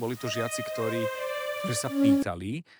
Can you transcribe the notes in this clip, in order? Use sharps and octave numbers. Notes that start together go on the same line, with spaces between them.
D#5
C5
D5
C#4